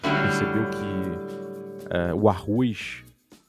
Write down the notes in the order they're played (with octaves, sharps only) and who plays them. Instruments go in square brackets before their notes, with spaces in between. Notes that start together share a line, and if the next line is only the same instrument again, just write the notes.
[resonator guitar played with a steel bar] A2 D3 F#3 G3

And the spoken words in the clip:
percebeu que é, o arroz